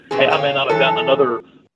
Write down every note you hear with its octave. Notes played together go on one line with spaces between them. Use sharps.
B2 C4 G#4
C#5 F5 G5
F#2 E3 G#3 A4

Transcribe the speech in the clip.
hey, I may not have gotten another